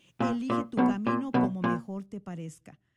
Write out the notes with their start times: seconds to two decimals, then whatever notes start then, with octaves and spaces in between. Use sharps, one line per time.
0.20 A#2
0.50 A#2
0.77 B1 B2
1.07 A#2
1.34 B1 B2
1.64 A#2